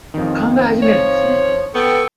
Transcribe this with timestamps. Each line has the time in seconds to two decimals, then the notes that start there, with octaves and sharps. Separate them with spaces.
0.14 F2 D#3
0.82 F3 C#5
1.75 B3 A4 G5 C#6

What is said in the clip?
考え始めるんですね。